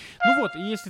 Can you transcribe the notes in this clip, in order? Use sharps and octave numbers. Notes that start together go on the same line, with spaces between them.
F5